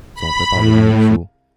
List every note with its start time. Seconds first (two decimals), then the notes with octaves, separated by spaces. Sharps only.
0.14 B5
0.52 A2